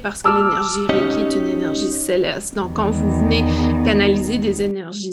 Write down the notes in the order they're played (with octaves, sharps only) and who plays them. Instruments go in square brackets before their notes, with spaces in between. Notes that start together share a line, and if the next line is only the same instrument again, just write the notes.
[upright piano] A5 D6 E6 F6
[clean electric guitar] C#4 D#4 G4 C#5 D#5
[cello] E2 D#3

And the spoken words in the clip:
parce que l'énergie Reiki est une énergie céleste. Donc, quand vous venez canaliser des énergies